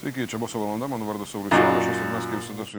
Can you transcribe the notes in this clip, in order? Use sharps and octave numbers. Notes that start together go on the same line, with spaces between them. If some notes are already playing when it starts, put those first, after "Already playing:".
F#2 A#2 D#4 F4 F#4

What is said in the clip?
Sveiki, čia buvo valanda, mano vardas Saulis Jovaišas ir mes kaip visada su